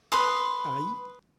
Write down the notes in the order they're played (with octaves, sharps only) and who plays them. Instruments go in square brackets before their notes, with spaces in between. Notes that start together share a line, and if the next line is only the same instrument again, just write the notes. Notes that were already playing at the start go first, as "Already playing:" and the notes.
[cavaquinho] B4 B5 C6 D#6